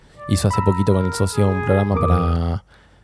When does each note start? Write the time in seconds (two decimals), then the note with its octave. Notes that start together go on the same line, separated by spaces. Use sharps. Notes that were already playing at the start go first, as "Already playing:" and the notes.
0.17 D5
0.51 A#5 B5 E6
0.90 A#4
1.33 G#4
1.94 E2 A#4 D6 D#6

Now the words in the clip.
Hizo hace poquito con el socio un programa para